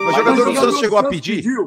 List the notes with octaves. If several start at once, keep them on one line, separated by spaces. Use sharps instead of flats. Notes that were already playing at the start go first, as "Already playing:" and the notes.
Already playing: G3 A#5 D6
C4
G4